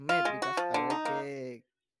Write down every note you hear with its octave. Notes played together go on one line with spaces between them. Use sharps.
F4
G#3
F#4
F3
D3
D#4
A#3